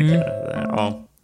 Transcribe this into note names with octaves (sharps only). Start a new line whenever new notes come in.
C5 C#5 E5
A3